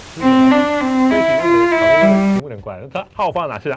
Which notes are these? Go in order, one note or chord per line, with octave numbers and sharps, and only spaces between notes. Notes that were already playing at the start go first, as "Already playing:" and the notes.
C4
D4
C4
E4
F4
E4
G3